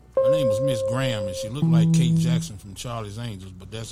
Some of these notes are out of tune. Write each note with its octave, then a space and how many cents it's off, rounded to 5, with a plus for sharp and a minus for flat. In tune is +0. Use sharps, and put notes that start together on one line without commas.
C5 +30
E3 -10